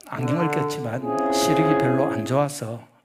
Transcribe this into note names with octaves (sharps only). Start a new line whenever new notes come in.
D3
C4 C#4 E4 F4 G#4